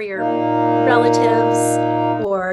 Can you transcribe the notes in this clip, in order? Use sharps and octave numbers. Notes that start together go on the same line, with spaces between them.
A#2 A#3 D#4